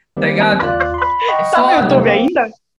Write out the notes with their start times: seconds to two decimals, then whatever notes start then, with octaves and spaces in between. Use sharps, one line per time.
0.17 D#3 G3 A#3 C4 G4
0.62 D#2 F4 D5 F#6
0.94 B5 C6
1.28 D#5 F#5 G5 C#6
1.81 C3 F#3 G3 A3 D#4 G4
2.02 A#3 C4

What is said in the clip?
tá ligado? É tá no YouTube ainda?